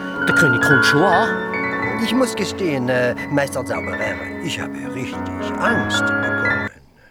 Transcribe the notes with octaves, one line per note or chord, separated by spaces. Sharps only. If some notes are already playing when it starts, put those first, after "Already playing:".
Already playing: C#3 F#3 A3 C#4 F6 F#6
C#3
F#6
F6
A3
G#6
A2 F#6
A3
A6
F#3
C#4 C#7
B6
A6
A2 B6
A3
F#2
G#3
C#3
F#2 B6
F#2
G#3 C#7
B6
A6
F#2 B6
G#3
C#3
B3
F#2
G#3
G#2 G#6
C#4 F6
G#3 G#6
B6
A6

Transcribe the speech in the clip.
Der König kommt schon an. Ich muss gestehen, äh, Meister Zauberer, ich habe richtig Angst bekommen.